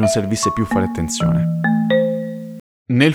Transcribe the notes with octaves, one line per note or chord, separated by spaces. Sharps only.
E5
C#6
A#3
E3
A3
C5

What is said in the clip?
non servisse più fare attenzione. Nel